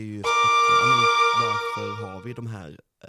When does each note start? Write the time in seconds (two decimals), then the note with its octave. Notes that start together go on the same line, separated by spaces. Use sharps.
0.24 A#4 D6